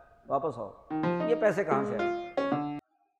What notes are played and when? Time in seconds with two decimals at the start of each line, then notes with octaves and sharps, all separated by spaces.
0.90 D#3
1.03 F3
1.20 D#4
1.71 G#3
1.99 F4
2.37 C#4
2.52 D3